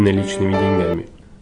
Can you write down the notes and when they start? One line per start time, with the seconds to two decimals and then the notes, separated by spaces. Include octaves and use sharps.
0.17 G3
0.52 D4 A4 D5